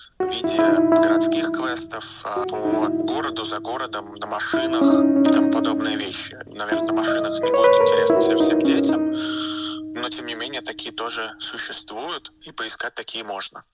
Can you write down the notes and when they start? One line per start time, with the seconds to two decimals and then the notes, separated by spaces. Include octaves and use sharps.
0.20 F#4
0.44 E4
0.59 E4
0.68 D#4
0.92 E4
2.36 F#4
2.65 D#4
2.73 E4
4.54 E4
4.81 C#4
4.90 D#4
5.16 C#4
5.26 D#4
6.72 E4
7.08 D#5
7.43 B4
7.54 C#5
7.64 B4
7.81 A#4
8.10 E4
8.16 F#4
8.40 D#4
8.65 C#4
8.89 D#4